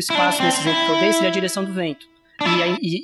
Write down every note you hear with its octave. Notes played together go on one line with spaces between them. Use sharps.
E4
D4
C4
E4
D4
E4